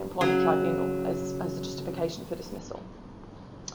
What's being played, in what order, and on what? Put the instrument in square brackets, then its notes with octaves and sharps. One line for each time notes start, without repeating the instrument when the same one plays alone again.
[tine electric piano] C#3 [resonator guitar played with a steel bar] F#3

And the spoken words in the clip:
employment tribunal as, as a justification for dismissal.